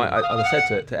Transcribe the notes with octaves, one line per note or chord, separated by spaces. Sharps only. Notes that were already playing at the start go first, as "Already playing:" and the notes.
D#6
F5
D#6
F5
F#5